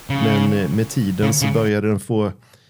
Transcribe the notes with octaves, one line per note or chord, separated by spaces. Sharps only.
C#3
C#3
C#3